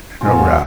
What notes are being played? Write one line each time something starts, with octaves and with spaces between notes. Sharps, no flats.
F#3 C#4 F4 G#4